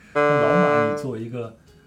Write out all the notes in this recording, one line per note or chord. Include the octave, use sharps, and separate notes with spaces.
D3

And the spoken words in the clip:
那老马，你作为一个